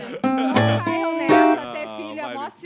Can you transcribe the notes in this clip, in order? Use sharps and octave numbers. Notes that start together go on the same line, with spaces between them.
C4
A2 C#4 E4 D5 G#5
E4
D#4 F#4 G4 D5 E5 F5